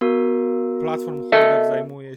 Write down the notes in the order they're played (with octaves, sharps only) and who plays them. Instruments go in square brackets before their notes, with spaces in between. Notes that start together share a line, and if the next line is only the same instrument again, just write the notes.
[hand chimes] B3 F#4 A#4
[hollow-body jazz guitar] A4 D#5 E5